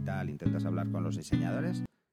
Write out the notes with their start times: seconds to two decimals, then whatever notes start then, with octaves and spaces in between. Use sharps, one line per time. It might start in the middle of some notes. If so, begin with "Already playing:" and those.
Already playing: F#2 C#3 G#3
0.45 A2 G#3 C#4
1.33 B2 F#3 B3 D4